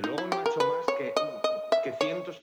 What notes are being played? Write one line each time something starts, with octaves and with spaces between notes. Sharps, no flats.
D#4
E4
G4
A#4
B4
C#5
D#5
D#5
E5
C#5